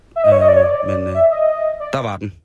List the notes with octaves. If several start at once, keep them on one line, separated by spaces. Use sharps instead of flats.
E5
D#5
C#5
D#5
D5
C#5
D5
E5
D#5
D5